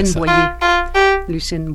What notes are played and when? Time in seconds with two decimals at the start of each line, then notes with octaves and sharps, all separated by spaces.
0.27 F4
0.62 F4
0.95 G4